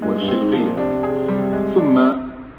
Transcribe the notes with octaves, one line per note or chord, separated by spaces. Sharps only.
G2 G#3
G2
C4
G#2
F3
A#2
C3 D4
G#4
G3
G#3
D4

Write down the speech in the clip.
والخلقية. ثم